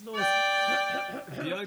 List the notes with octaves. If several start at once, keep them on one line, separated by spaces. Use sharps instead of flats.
D5 G5